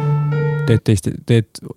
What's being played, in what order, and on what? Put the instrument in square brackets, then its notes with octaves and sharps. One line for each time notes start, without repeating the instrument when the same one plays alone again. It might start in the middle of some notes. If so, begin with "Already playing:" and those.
Already playing: [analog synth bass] D3 [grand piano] A4
[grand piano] A#4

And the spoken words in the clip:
teed teiste, teed